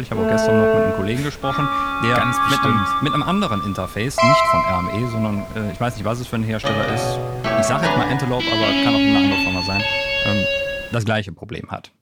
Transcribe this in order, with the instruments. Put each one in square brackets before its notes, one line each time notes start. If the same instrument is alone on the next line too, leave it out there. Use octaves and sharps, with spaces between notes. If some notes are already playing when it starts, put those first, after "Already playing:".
[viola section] A3
[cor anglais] C#4 [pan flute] D6
[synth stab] E5 C6 C7 D7
[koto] C#3 D5 D#5
B2
A3 G4 C#5
D3 D4 B4 G#5 A#5
[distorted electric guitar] E4
C#4
A5
C#5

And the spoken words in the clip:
Ich habe auch gestern noch mit einem Kollegen gesprochen, der mit einem, mit einem anderen Interface, nicht von RME, sondern äh, ich weiß nicht, was es für ein Hersteller ist. Ich sage jetzt mal Antelope, aber kann auch eine andere Firma sein, ähm, das gleiche Problem hat.